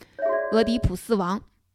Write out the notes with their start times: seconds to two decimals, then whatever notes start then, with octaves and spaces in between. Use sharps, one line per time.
0.19 C#5
0.22 E5
0.26 G#4
0.29 F#4
0.33 D5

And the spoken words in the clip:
《俄狄浦斯王》。